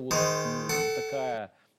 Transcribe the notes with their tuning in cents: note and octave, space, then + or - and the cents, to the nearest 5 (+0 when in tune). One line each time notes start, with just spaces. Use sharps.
D#3 +0 G#3 +0 C5 -30
A4 +0 F#5 +30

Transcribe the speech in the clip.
вот такая